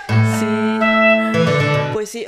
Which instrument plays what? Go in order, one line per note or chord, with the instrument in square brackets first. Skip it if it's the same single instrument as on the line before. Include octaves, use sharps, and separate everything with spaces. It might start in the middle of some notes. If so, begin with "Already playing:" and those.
[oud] A2
[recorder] E5
[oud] E3
D3
D3
B2